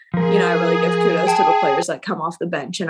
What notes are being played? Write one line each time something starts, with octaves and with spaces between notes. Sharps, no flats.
F3 G#4 A#4
G5 A5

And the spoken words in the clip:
you know, I really give kudos to the players that come off the bench and